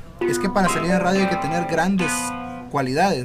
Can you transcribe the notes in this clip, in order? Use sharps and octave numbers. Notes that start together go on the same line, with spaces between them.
B3 F4
F#2 G#3 E5 C6
C#2 D5
A2 G3 C4
F3 B3 B4